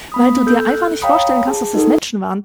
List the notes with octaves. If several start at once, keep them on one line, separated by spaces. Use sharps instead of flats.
B3 B5 D#6
A4 E6 G6
F#6
C#5 F5 G5 A#5 B5 D#6
G#4 A5
D#4 F#4 A4 A#4